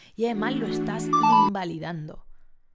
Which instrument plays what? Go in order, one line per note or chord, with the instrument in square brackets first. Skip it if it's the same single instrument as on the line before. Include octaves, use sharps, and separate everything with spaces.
[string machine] E3 A3 D4 F#4
[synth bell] D6
A5
B5